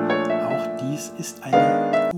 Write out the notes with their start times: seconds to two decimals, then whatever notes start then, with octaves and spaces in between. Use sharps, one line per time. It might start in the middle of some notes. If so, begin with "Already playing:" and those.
Already playing: A#2 F3 A3 D4
0.10 C#5
0.30 E5
0.50 E5
1.53 D#3 G#3 B3 D4 F5
1.93 E5